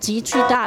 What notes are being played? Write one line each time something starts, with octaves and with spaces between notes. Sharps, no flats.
F3 B3 F#4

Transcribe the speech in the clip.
极巨大。